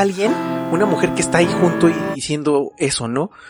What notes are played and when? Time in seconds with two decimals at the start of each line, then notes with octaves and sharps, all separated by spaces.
0.25 C3 F3 C4 E4
0.83 C3 F3 C4 E4
1.42 A#1 A2 E3 G3
2.01 G3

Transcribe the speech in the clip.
alguien, una mujer que está ahí junto y diciendo eso, ¿no?